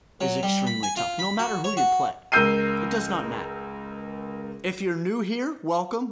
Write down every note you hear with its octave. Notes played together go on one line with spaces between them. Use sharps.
F#3
G3
B5
G#5
F4
B5
F#4
C#5
F#4
C#2 A#4 E6 G6 C7 D#7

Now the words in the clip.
is extremely tough, no matter who you play. It does not matter. If you're new here, welcome.